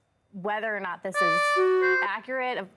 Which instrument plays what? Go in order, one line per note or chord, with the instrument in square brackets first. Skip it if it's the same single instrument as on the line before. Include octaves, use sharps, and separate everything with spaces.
[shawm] D5
[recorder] F#4
[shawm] C5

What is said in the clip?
whether or not this is accurate.